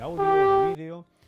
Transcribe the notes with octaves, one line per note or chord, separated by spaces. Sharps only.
G4